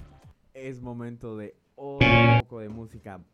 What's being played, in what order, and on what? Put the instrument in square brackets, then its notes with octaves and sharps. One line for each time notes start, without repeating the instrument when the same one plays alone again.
[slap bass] A#2 [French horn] C#4